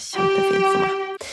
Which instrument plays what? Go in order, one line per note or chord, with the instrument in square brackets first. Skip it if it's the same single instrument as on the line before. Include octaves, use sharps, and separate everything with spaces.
[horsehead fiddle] G4 G5